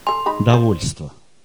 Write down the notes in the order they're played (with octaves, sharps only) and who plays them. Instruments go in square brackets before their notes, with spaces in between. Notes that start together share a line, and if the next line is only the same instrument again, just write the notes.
[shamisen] A4 G#5 [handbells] C6
[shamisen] G#3 D#4 B5
C5 D5